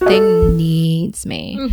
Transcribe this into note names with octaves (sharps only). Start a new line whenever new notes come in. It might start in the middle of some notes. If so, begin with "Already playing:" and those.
F#4
D#5
A4